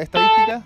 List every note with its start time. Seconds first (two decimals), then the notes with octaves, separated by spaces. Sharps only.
0.17 A4